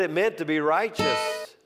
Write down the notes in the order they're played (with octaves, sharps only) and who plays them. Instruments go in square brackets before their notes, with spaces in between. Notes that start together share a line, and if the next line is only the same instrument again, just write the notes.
[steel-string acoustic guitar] A4 [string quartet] B4 D#5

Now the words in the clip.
it meant to be righteous